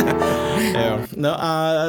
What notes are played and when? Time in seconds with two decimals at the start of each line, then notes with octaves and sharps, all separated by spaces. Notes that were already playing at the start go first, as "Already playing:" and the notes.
Already playing: E2 F#3 E4 G#4
0.11 E2 A4
0.22 D5
0.32 B2
0.43 A4
0.54 F#3
0.75 B1